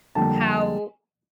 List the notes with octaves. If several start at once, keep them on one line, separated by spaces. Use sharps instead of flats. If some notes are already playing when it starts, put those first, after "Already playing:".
F2 D3 G3 A#3 A5